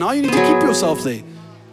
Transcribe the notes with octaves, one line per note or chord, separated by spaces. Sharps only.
F#3 B3 G#4 C5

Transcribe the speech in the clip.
Now you need to keep yourself there.